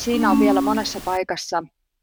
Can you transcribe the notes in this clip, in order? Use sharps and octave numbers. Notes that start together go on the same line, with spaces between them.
D4
A3
C#4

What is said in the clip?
siinä on vielä monessa paikassa